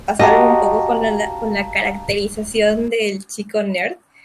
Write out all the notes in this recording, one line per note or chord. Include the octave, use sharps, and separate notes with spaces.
F#4 G4 D#5 F5 A5 A#5